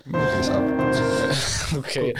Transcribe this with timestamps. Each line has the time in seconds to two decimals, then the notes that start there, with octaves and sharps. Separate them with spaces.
0.14 D2 C5
0.31 C3
0.46 D#3 D5
0.62 D#3
0.79 D2 C5
0.94 D2 A#4
1.11 C5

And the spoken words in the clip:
muidugi saab okay..